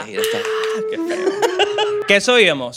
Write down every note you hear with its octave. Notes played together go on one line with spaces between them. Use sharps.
A4
A#4
A4
E4
F4
F#4
G4
G#4
F4
F#4
G4
G#4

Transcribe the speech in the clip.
elegir esta- Ah, qué feo. que eso íbamos.